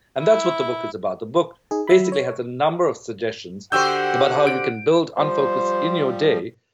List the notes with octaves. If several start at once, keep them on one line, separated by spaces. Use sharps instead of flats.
E4
D#4 G#4
F#3 E5 B5
C#5
D3 F#4 G4 C5 F#5 G5 E6 G6
D7
F3 G3 C5